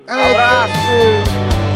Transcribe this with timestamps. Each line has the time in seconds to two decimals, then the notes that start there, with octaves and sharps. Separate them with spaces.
0.13 G#4 D#5
0.69 A5